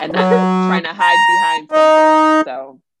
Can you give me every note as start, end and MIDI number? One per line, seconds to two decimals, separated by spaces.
0.13 0.77 54
1.00 1.57 82
1.72 2.41 63